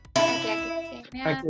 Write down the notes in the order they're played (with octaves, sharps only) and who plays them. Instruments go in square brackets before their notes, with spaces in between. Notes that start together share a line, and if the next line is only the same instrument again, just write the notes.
[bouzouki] E4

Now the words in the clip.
¿A qué?